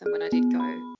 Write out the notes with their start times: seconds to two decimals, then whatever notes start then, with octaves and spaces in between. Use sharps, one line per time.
0.06 G#4
0.32 B3
0.60 B5